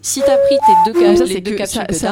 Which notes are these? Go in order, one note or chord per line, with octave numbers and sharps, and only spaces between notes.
C#5
A5
F4